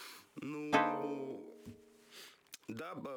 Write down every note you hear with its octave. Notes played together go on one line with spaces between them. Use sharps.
A#3 D#4 G#4 A4 B4 C5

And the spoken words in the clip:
Но да,